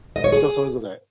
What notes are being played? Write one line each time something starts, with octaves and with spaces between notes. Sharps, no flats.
D#5
C#5
G#4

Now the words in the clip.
人それぞれ。